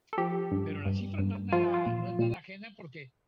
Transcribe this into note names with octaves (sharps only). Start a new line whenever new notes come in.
A4
F3 G4
G2
G2
G2
F3 F4
F4
A#2
A#2